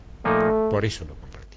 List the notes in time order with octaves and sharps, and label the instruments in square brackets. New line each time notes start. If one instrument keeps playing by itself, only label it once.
[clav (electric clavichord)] A#2 F3 A#3 D#4 [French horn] A3